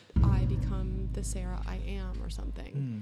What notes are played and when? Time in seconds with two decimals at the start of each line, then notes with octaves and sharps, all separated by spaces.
0.16 G#1 B2